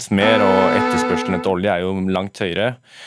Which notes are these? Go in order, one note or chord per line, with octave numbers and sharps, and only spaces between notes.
B3 A4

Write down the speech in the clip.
mer, og etterspørselen etter olje er jo langt høyere.